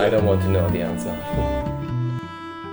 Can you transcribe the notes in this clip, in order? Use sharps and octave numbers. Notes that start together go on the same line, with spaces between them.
F#2
A#3
C2
C#2
B2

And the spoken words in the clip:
No, I don't want to know the answer.